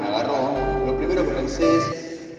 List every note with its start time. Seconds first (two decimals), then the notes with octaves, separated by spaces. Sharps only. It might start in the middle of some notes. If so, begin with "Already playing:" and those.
0.56 F#1 D3 G4
1.62 F#1 A2 D5